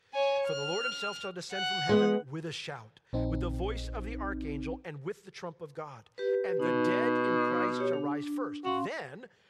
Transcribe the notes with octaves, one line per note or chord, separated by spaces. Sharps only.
C#5 G#5
F6
F#5
G#3 B3
A#1 C4 D#4
G4 B4
B2 D#4
G4 C#5
D4
C#4 F#4 F5 C6